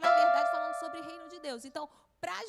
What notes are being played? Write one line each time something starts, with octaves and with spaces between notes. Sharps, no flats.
D5 E5 F5